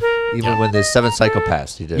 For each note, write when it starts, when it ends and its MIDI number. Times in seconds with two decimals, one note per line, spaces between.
0.01 0.32 70
0.44 0.69 81
0.74 0.93 75
1.01 1.14 82
1.23 1.48 69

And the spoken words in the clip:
Even Yeah. when there's seven psychopaths, he did.